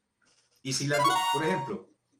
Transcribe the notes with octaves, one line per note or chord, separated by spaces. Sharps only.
F5
B5
C#6
F#5
A#5